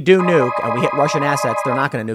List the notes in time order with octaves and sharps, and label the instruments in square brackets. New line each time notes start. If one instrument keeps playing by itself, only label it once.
[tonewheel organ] D5 D#5 G#5 B5 C6 D#6